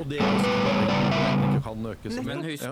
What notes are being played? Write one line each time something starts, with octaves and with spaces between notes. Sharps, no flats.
A2 G3 B3 A4
B4
C#5
C#3 G3 B3 D5
E5